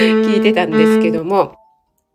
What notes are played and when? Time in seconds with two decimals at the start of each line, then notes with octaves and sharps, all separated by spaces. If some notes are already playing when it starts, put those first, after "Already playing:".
Already playing: A3
0.72 A3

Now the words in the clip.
聞いてたんですけども、